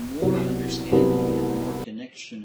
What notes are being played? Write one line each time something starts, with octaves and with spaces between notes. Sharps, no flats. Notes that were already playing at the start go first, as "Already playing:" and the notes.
C2 C3 F#3 B3
C2 C3 F#3 B3